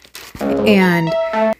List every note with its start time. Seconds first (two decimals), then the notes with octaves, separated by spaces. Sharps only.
0.41 C#2
0.59 G#2
0.81 A#5
1.07 E5
1.33 A3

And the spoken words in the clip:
and